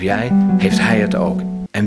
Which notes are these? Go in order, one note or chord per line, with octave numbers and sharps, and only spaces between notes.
B3
G3
F#3
A3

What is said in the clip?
jij, heeft hij het ook. En